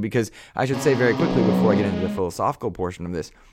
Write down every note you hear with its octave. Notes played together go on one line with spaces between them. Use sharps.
C3 C#4
B1 F#3
G#3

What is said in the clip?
Because I should say very quickly before I get into the philosophical portion of this.